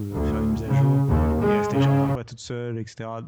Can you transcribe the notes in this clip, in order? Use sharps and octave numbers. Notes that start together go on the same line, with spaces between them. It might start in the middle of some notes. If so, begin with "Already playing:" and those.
D2
C#3
D#2
G#3
C#3